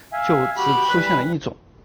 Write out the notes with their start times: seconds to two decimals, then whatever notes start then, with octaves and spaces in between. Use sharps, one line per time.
0.13 E5 F5 G#5
0.57 F#4 G4 B5
0.90 E3 G3 B4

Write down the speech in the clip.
就只出现了一种